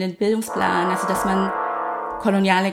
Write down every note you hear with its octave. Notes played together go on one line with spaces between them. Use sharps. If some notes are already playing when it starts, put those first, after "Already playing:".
A2 D3 E3 F3 A#3 D4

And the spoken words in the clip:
den Bildungsplan, also dass man koloniale